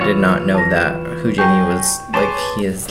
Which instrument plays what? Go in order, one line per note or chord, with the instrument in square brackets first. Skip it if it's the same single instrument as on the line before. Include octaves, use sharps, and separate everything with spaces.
[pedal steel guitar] E3 F4 C#5
[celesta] A5 A#6
E7
[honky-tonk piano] F#3 G#4 [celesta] G5 C#6 G6
[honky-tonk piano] G#4 B4 C#5 [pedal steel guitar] A5 C6 D6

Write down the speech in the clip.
did not know that Houdini was like his